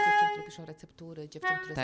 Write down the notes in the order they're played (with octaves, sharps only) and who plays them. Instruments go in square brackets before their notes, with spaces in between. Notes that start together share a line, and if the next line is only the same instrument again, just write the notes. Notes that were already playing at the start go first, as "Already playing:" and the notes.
Already playing: [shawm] G#4
F#4